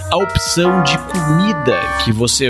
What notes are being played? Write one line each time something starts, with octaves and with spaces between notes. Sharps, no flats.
A#4 E5
B3 C#4 F4
D4 D5
D5 G5 C#6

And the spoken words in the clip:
a opção de comida que você